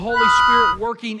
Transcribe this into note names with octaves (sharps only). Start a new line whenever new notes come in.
B5 D#6 F6 F#6